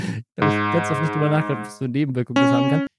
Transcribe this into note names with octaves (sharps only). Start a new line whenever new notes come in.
G#2
C#4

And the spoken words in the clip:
habe ich ganz oft nicht drüber nachgedacht, was für Nebenwirkungen das haben kann.